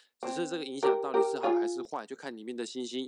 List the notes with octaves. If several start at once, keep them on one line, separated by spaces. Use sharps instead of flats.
C4
G4 A#4
G4 A#4
F4 G#4